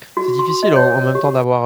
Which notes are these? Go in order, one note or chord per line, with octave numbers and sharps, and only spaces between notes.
F#4
C6
D#5
C#5
G4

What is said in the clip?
C'est difficile en, en même temps d'avoir.